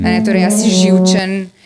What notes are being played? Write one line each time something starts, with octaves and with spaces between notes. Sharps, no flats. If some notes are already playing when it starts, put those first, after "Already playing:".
A3
F#3
G#3
A3
F#3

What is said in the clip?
Ne, torej, a si živčen,